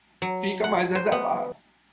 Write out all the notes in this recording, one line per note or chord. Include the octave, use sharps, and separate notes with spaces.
F#3
F#5
C5
B3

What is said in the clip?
fica mais reservado,